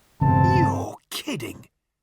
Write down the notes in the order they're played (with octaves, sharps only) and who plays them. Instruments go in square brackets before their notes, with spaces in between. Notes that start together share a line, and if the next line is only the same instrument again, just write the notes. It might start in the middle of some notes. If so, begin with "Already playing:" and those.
[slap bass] E1 [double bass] G2 C4 [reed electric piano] C#3 [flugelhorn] A5